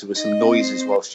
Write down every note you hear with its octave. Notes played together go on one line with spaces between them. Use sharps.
D#4 D#5
C4
C5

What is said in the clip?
there were some noises whilst